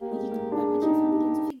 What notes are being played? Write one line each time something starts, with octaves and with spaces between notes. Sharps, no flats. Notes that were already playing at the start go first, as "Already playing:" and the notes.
Already playing: A#3 G4
G#3
A#3
D4 G#4
D#4 G4
G4